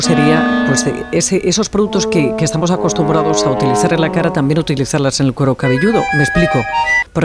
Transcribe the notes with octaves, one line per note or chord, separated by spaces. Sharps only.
D3 D#3 A3 B3
A3
G#2
G#2
F#3
B4
G#6
G5
G#6
D#5
G5
A#5
B6